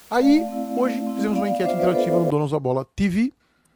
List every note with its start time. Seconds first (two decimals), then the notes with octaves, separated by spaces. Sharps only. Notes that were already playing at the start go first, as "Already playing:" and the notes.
0.18 A3 D5 F5
0.48 C4 E4
0.77 A3
1.07 C4 E4
1.35 B3 D5 F5
1.65 D4 F4 C5 E5
1.79 B4 D5
1.94 B3 A4 C5